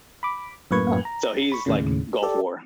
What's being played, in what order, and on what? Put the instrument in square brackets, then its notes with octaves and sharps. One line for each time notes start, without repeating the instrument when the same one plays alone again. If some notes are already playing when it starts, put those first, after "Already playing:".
[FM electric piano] B5 D6
F#2 A2 A#3 B4 C#6 G#6
A#5
B5 C#6
D#2 A2 C#3
G4 A4 D5